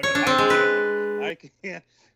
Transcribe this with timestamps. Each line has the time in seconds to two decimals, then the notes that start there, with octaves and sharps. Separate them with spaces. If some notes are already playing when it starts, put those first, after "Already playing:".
0.03 C#5
0.15 D4
0.27 C4
0.38 G#3
0.50 B4